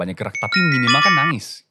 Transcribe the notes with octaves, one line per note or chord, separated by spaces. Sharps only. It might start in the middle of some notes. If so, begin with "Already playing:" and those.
C#7
F6 A#6 D#7
B6
D6 A6 D#7 F#7
D6 A6 A#6 C#7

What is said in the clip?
banyak gerak tapi minimal kan nangis.